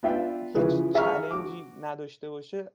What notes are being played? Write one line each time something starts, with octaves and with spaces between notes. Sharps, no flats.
B3 D4 F4 D5 E5 G5
C#3 E3 F3 G#4 B4
G#4 E5 F5 A#5 C#6 F6
F#4 D6